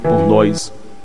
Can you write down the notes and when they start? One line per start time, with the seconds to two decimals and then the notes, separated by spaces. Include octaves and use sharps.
0.04 E3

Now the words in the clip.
por nós,